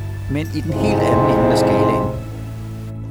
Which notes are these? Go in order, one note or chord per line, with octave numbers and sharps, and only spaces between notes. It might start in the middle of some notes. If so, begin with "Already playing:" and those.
F2 G#2 C3 E4 C5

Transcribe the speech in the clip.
men i den helt anden ende af skalaen,